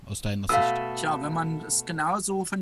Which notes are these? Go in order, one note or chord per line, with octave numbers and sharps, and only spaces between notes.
B2 A3 F5 E6